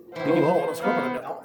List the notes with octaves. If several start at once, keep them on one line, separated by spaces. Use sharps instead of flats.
E3 E4 C5
A#3 B3 C5 F5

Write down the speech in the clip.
Digi- har de skapat en bättre